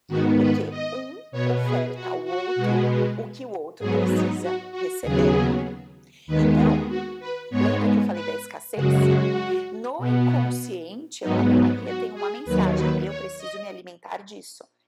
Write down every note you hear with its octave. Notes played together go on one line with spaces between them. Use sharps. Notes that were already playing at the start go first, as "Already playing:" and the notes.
G#2 D#3 B3 F#4
B4
D#5
B2 B3 C#5
G#4
F#4
F#4
B2 G#3 B3
G#2 F#3 B3 G#4
D#4
F#4
F#4
D#2 C#3 F#3 B3 G#4
D#2 D#3 G#3 B3 B4
G#4
F#4
B4
G#2 G#3 B3 C#5
B4
F#2 C#3 G#3 F#4
B2 B3
G#2 F#3 B3 D#4
F#4
G#4
D#2 D#3 F#3 B4
B4
C#5
D#5